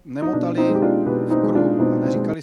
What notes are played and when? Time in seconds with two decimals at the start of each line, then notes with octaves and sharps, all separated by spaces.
0.22 D#4
0.33 B2 D4
0.57 C4 D#4
0.69 G#3
0.75 G4
0.82 D4 F4
1.06 B2 G4 B4
1.30 C4 D#4
1.43 G#3
1.55 D4 F4
1.78 B2 C4 D#4
2.03 C4
2.15 G#3